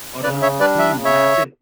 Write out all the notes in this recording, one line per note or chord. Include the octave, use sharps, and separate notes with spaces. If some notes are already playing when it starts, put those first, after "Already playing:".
C#3 B4 D5
C#5 E5
G3 D4 B4 D5
E5
C#3
C#5 E5